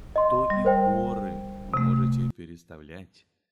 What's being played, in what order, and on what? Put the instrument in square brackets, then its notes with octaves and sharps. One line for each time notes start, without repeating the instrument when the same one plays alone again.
[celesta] D#5 C6
[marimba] G3
[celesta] A#4 C5 G5
[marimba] C3 A3